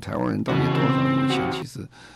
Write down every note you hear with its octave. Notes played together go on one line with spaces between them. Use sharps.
C#3 E3 B3 F#4 B4
C4
D#2 F#4